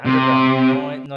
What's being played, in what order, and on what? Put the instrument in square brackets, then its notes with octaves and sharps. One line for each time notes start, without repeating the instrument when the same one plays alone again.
[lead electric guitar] C3